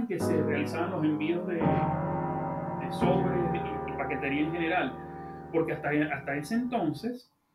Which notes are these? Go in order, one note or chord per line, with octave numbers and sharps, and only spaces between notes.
G#2 F#3 B3 D#4 G#4
F#1 F2 D#3
D#2 C#3 F3 A#3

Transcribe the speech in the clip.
en que se realizaban los envíos de, de sobres y, y paquetería en general porque hasta, hasta ese entonces